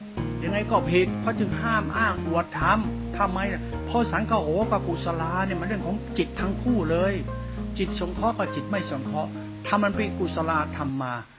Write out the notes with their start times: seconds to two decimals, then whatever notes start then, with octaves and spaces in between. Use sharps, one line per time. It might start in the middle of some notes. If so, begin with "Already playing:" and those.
Already playing: G#3
0.17 A#1 A#2 D#3
0.47 D#4
0.77 C4
1.06 G#2 G#3
1.22 A#2
1.36 C3 G#3
1.51 D#2 D#3
1.66 D#4
1.95 F2 F3 G#3
2.17 F2 F3
2.25 D#4
2.55 D#3
2.61 C2 C3
2.75 C3
2.84 A#1 A#2 A#3
3.14 F4
3.43 A#3
3.72 D#2 D#3 A#4
4.03 A#4
4.33 A#3
4.61 C2 C3 A#3
4.91 A#4
5.21 F4
5.51 F4
5.80 A#3
6.10 A#3
6.39 A#1 A#2 G#3
6.68 G#3
6.98 G#3
7.28 C5
7.57 G#3
7.88 G#3
8.17 G#2 G#3
8.46 C5
8.75 C5
9.06 G#3
9.35 D#4
9.65 C5
9.94 F2 C4
10.24 D#4
10.54 D#4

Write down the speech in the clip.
ยังไงก็ผิดเขาจึงห้ามอ้างอวดธรรมทำไมเนี่ยเพราะสังฆโหกับกุศลาเนี่ยมันเรื่องของจิตทั้งคู่เลยจิตสงเคราะห์กับจิตไม่สงเคราะห์ถ้ามันเป็นกุศลาธรรมมา